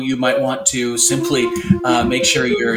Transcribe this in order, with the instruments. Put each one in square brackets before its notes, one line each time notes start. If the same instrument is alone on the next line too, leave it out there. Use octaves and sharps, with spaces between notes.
[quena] C5
C#5
F4
F4
E4
F4
F4
F4
E4
F4
C5
A#4
G#4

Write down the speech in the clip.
you might want to simply uh, make sure you're